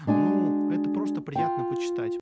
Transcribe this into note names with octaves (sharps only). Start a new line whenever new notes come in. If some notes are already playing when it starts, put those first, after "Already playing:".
G#3 D4 F#4 G#5
F4 G5